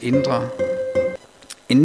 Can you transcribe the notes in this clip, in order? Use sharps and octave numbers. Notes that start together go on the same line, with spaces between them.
C5
C5
C5